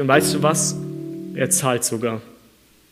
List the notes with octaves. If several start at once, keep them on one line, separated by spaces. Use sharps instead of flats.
D3 F#3 E4